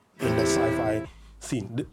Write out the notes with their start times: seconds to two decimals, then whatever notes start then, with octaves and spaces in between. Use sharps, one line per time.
0.20 E2 C3 E4 G4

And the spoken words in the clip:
in the sci-fi scene.